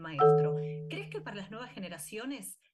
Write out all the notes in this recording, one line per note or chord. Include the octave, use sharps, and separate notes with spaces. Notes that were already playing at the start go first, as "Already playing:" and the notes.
D#3 A4 F#5 E6